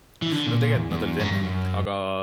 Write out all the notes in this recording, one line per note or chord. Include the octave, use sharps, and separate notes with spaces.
E3
D3
A#2
A#2
E2
E2
F#2
G2
F#2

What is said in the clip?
no tegelikult nad olid enne, aga